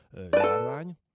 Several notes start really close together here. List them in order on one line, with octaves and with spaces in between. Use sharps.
D5 B4 A5 A4